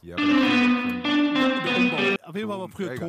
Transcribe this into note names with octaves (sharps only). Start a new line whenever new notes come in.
D4
C4
B3
D4
C4
B3
G3